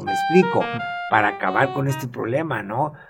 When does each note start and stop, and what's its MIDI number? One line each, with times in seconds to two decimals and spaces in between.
0.08 0.39 79
0.42 0.55 70
0.61 0.79 58
0.79 1.08 77
1.11 1.37 67
1.46 1.79 66
1.89 2.01 63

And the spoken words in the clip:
me explico, para acabar con este problema, ¿no?